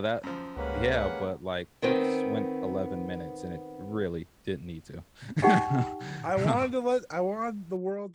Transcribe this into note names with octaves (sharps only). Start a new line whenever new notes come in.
F#2 F3
C#2 G#3 A#3 C#4 G4 B4 F#5
D#3 B3 C4
D#4 G4 F#5 G5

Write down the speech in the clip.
that, yeah, but like this went 11 minutes and it really didn't need to. I wanted to let I wanted the world